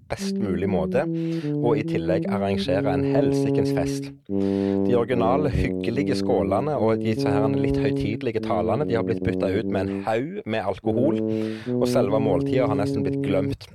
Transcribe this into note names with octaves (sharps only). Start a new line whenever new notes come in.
G3
F#3
E3
D3
E3
G3
C#3
G2
F#2
F#2
G2
A2
C#3
A2
F#2
F#2
G2
A2
B2
C#3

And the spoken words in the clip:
best mulig måte, og i tillegg arrangere en helsikens fest. De originale hyggelige skålene og de her litt høytidelige talene de har blitt bytta ut med en haug med alkohol, og selve måltidet har nesten blitt glemt.